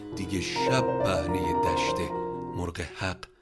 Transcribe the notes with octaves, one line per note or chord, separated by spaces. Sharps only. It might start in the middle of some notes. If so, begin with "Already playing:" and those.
Already playing: G#2
C2
F3
C3 A#4 A#5
C5
C2 A#4
C5
D2 D4 D5
D4 D5
F3
A#4 A#5
C3 A#4 A#5
A#4 A#5
D2 C5 C6
A#4 A#5
F2 C5 C6
F3 A#4 A#5
C3